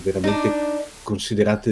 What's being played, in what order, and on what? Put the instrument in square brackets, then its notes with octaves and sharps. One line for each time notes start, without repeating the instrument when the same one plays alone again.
[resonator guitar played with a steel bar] D4 D#4